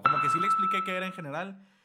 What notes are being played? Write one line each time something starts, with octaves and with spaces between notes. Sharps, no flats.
E6